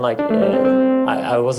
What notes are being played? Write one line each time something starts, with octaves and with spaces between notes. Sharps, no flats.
D4
A3
G3
C4
C4